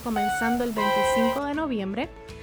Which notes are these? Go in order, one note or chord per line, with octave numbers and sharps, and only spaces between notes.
F#5
C5 G5 B5